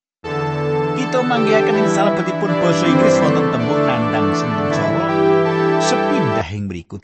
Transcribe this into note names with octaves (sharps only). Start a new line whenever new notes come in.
E2 D3 A4 A5
A4 A5
G4 G5
G2 E3 E4 E5
D4 D5
C4 C5
E2 D3 A3 A4
D4 D5
G2 E3 E4 E5
G4 G5
A4 A5
G4 G5